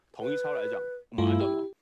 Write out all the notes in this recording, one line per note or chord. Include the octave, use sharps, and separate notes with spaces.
B4
G2 A3 E4 F4
G4